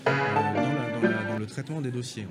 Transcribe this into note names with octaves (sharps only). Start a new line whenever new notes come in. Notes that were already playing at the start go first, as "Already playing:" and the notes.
A#1 C#3 G#4 B4 F6
D3 A4 A5
D#3 A#3 D4
F3 G3 G6